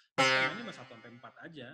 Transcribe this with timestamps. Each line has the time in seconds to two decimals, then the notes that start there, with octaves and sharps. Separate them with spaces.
0.18 C3 C4